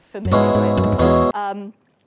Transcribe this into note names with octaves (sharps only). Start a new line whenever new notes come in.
F#2
G#2 B2 G#3 C#4 E4
G#2
F#2
G#2
F#2
E2 B2 G#3 C#4 E4